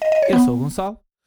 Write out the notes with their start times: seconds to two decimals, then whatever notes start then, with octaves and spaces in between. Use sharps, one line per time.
0.02 D#5
0.12 D#5
0.22 C#5
0.33 B3